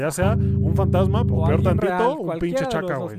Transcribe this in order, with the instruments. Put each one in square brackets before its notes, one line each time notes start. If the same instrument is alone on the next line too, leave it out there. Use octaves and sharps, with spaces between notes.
[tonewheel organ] F2 A2 C#3 G3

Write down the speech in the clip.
Ya sea un fantasma o, peor tantito, real, un pinche chaca, güey.